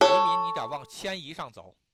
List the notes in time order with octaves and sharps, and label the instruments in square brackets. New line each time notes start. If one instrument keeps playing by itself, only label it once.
[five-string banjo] A4 C#5